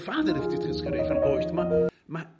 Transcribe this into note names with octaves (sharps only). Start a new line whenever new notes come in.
D#4
F4
F3 G#4
D#2
D#2 C#5
D#5
D#3 C#5
D#5
F3
F2 D#5
A#4